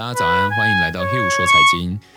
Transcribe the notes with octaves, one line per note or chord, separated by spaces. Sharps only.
B4
G#5
C#5
C#6